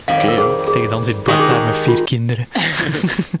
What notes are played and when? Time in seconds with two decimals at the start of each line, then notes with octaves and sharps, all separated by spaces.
0.08 F2 D#3 G3 F5
0.18 C#5
0.28 A#4
0.38 G#4
0.68 G#4
1.28 D#3 G#3 D#4 G4
1.40 G#4
1.51 G4
1.88 F4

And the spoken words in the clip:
Oké, ja. Tegen dan zit Bart daar met vier kinderen.